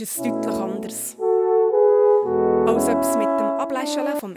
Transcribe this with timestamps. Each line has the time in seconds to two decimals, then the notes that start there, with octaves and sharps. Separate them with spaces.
0.18 B2 A3 C#4 E4
1.21 F#4 A4
1.72 G#4 B4
2.23 E2 B2 G#3 B3 F#4 A4
2.74 C#4 E4
3.76 D4